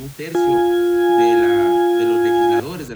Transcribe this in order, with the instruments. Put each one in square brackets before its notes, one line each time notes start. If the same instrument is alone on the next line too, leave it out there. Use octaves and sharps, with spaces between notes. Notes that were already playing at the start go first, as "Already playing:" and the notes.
[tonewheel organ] F4 G#5